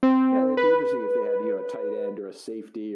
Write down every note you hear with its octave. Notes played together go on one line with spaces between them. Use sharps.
C4
B4